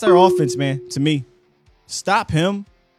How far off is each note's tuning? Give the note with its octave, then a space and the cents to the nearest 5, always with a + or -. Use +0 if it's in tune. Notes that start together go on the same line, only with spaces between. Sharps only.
F#4 -45